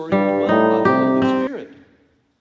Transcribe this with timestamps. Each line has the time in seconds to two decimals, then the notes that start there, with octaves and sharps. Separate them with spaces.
0.12 G2 G3
0.48 A2 D#4
0.85 C3 G4
1.22 C4